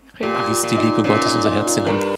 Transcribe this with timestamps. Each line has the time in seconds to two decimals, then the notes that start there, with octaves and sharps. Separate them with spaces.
0.22 A#2 G4
0.50 F4
0.63 A#2
0.77 D#4
1.04 A#2 C#4
1.25 D#4
1.45 D#4
1.66 F4
1.87 G2 A#4